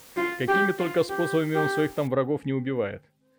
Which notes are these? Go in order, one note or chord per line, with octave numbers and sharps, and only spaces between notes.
F4
G4
F4
G4
G4